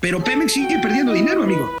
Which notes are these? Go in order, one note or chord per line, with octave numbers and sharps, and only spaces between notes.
A4
F#4 G5
E4 D#5
B4